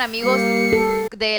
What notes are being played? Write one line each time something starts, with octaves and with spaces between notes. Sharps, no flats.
G3 A#3 C7 C#7
A4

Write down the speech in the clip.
amigos de